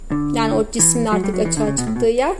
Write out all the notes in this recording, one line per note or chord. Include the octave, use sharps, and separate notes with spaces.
D3
E3
F#3
G3
F#3
E3
D3
C#3
B2
A2
B2